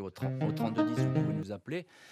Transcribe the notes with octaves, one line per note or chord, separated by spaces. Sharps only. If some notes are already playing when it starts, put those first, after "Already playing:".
C3
D#3
A#3
D#4
C3
D#3